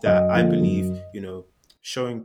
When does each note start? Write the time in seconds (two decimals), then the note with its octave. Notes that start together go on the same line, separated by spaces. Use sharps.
0.06 F#2 D#5
0.34 D3 F3 A#3
0.61 F#2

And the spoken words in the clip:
that. I believe, you know, showing